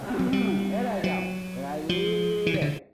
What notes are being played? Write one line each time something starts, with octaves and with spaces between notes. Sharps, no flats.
F#3
G3
F#3
F3
E3
D#3
D3